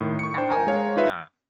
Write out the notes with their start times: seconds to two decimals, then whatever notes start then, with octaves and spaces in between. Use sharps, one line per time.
0.01 A2 D#3
0.19 C#6 C#7
0.37 D4 C5 G5
0.50 A#4 G#5 A#5
0.67 G#3 C#5 F5
0.96 D#4 F4 B4 E5 B5